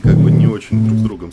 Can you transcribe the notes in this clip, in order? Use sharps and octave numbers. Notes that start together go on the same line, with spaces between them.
A#2 D#3 F#3
A2